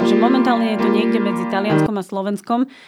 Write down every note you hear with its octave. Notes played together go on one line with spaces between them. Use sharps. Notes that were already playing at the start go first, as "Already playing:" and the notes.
Already playing: G3 A#3 F4
G3 A#3 F4
D#3 G3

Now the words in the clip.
Takže momentálne je to niekde medzi Talianskom a Slovenskom